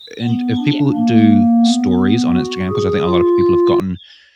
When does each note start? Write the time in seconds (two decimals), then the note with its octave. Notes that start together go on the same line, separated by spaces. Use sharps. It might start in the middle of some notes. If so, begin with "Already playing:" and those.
0.23 B3
0.58 D4
0.93 A#3
1.63 B3
2.34 F#4
2.69 G#4
3.04 F4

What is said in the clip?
and if people do stories on Instagram, because I think a lot of people have gotten